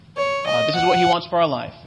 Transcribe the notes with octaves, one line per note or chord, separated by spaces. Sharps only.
C#5
D#5
F#5